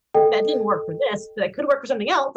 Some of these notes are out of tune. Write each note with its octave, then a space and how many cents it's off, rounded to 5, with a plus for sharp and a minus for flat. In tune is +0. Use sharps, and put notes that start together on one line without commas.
A4 +0 D#5 -20 G5 +0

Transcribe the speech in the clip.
that didn't work for this, but that could work for something else.